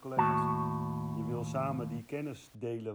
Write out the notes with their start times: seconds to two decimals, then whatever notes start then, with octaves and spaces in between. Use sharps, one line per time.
0.17 D#2 A2 F#4 A5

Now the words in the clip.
collega's. Je wil samen die kennis delen